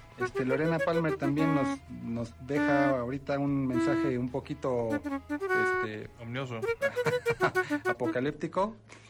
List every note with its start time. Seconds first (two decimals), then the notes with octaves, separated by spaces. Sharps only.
0.20 F#4
0.35 G4
0.50 A#4
0.64 B4
0.79 C#5
0.93 B4
1.09 G4
1.23 E4
1.38 C#4
2.55 D4
3.73 E4
4.90 D4
5.04 D4
5.10 C#4
5.29 D4
5.40 G4
5.48 F#4
6.62 G4
6.66 A#4
6.82 C#5
6.96 B4
7.05 A#4
7.11 B4
7.26 A#4
7.40 F#4
7.55 F#4
7.70 D4
7.85 F#4
8.04 E4